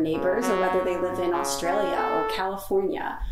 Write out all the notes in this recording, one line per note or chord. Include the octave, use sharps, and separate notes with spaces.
C#3
F#3
F#3
C#3
C#4
A4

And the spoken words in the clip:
neighbors or whether they live in Australia or California.